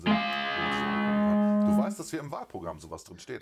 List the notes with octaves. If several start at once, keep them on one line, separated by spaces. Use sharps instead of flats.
G#3 F5